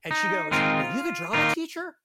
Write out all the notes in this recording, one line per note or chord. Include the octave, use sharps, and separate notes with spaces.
D#4
D#3 G#3 C4 D#4 F4
D#3 A#3 D#4 F4